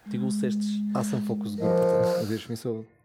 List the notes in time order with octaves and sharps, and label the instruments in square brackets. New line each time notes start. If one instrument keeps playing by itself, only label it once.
[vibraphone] G#3
[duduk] F3 [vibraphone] A#4 D#5